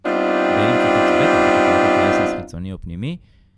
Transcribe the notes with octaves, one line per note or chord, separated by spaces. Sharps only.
G3 B3 C4 D4 D#4 F4